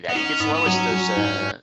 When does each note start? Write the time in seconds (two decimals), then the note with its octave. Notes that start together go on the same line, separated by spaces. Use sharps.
0.09 B3
0.15 C#4 D#4
0.40 G#2 B3
0.54 B3
0.66 F#3 C#4
0.91 F#3
1.16 G#2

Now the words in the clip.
that. He gives Lois those uh